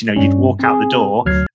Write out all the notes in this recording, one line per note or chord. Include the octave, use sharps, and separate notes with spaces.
G2 G3 C#4
C4 G#4
D2 F#3 F6 G#6 C7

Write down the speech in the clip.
You know, you'd walk out the door